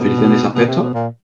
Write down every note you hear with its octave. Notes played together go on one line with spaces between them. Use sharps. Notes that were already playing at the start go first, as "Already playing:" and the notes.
Already playing: B2
B2
C3
B2
A#2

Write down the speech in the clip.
felicidad en ese aspecto.